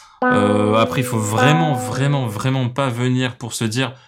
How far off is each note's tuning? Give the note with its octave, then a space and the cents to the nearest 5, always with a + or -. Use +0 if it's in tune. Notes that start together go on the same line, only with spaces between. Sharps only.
B3 +20
B3 +30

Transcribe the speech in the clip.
Euh, après, il faut vraiment, vraiment, vraiment pas venir pour se dire